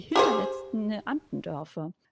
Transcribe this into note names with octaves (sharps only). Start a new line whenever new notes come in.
G4 G#4 C5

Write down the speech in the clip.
hinterletzten Andendörfer.